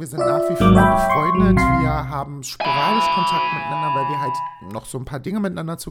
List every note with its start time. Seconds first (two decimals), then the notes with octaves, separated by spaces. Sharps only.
0.18 F4 D5 E5
0.59 G#1 G#2 F#3 A#3 D6
0.75 C#5 E5 G5 B5
1.10 C6 C#6
1.35 G#1 F#3
1.56 B1 C3 F5 C6 C7
2.61 G#5 B5